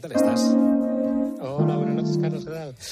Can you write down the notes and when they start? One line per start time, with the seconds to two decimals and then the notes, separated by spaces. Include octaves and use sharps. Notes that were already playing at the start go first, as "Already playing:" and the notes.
0.14 A#3 C4 C#4 D#4 C5 D#5
1.58 D#3 G3 A3 F4